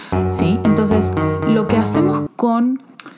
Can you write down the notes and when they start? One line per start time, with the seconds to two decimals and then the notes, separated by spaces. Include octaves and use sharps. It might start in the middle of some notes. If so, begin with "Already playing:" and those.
0.12 F#2
0.39 F#2
0.65 D#3
0.91 F#2
1.17 D#3
1.42 D#3
1.69 G#2
1.95 D3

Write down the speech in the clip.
¿sí? Entonces, lo que hacemos con